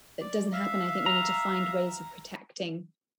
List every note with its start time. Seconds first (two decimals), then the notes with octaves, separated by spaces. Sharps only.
0.21 D5
0.53 E5 F5
1.06 A#5